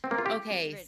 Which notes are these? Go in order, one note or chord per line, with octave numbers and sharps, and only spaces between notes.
C4
A#3
F4
G4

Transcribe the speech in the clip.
Okay, ridge?